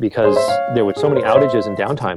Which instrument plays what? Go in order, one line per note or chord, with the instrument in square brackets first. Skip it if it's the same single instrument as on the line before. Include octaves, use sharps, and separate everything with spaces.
[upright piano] G#4 C5
C5 E5
C#5 F5
G#4
A#4
C5
C#5
C5 E5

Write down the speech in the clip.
Because there were so many outages and downtime.